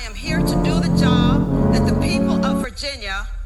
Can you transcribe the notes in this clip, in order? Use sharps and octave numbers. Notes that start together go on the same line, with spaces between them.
F#1 F2 D3 F3
F1 F2 D3
F#1 F2 C#3 G#3
G#2 F#3 A3 C#4